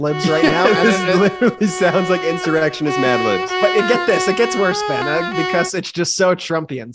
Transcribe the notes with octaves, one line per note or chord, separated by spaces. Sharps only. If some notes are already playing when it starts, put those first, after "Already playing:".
F#4
F#4
F#4
F#4
F4
F#4
F#4
G#4
F4
F#4